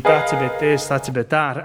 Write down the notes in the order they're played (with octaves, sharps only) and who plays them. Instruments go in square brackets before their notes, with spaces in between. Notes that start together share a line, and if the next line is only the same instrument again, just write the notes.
[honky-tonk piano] G#4 A#4 B4 D#5 F5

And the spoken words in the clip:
That's a bit this, that's a bit that.